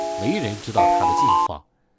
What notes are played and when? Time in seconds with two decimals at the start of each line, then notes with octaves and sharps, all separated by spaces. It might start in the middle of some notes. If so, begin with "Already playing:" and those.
Already playing: D4 F4 G#4 E5 G#5
0.77 D4 F4 B4 F5 A5
1.02 G#5 B5
1.18 B5
1.28 A5 C6